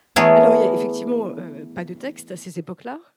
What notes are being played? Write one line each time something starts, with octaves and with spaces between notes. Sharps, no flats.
E3 A3 B3 G#4 A#4 C#5